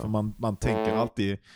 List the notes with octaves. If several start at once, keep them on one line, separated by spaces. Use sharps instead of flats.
A2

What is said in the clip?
För man, man tänker alltid,